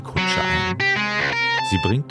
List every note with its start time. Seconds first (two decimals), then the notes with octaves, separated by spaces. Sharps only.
0.18 F#3
0.80 G4
0.96 G#3
1.19 C#2
1.33 A#4
1.60 A5